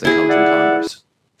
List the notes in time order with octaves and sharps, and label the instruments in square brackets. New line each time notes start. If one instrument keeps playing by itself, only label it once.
[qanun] E4 G#4
[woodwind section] D5 E5 F#5